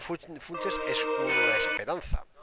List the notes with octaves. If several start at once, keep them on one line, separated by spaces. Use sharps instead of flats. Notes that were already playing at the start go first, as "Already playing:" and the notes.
D#4 A#4 C5 D6
B4 D5 C#7 D#7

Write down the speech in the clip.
Funches es una esperanza,